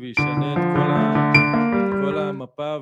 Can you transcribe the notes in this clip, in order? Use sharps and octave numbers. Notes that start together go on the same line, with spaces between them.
D3 D7
D3
F3
D3
A3
D3
D3 D7
A#3
G3
G3
G3